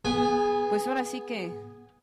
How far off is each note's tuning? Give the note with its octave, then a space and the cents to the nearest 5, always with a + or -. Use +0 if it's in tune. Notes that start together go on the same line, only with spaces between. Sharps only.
B3 +0 G#4 +5 G#5 -25